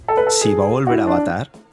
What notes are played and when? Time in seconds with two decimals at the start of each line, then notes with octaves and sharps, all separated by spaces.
0.08 A4
0.17 B4
0.27 A4
0.41 G#4
0.87 F#4
0.90 E4
1.07 D4